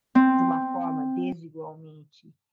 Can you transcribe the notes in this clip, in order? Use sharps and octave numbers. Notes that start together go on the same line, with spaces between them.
C4